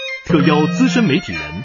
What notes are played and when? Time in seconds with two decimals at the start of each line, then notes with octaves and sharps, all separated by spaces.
0.29 D#3 F3